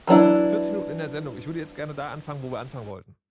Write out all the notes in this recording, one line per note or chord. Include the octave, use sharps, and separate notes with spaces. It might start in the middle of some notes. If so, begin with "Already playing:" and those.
E3 F#3 D4 E4